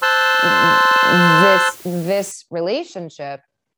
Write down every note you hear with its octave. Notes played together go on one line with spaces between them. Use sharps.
C5 A5 C6 E6 F#6